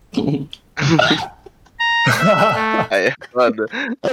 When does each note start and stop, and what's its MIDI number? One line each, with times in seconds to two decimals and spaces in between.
1.79 2.06 82
2.19 2.52 76
2.55 2.81 57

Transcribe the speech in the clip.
é foda.